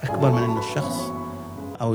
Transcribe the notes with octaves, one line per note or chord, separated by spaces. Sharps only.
A1 A2 F#3 G#4 G#5
A4 A5
C#6
B5
A5
B4 B5
F#1 F#2 E3 B3 C#5 C#6
B5
C#5 C#6
C#3 G#3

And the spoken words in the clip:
أكبر من انه الشخص أو